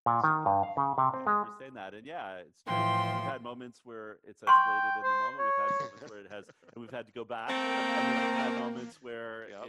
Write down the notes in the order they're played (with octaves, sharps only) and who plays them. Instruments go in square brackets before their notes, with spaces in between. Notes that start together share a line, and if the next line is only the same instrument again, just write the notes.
[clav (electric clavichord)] A#2
D#3
G2
F5
C#3
C3
C4
G#3
[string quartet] A2 E3 F3 G5 C6
[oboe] G5 [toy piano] C6 C#6
[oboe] C5
C#5
[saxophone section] A3 C4 [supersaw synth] A#3 [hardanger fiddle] G5 [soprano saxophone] A#5